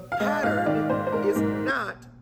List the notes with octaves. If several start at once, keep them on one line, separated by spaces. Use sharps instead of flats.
F5
G#3 D#5
G#2 F5
D#3 D5
G#2 C5
C5
G#3 A#4
G#2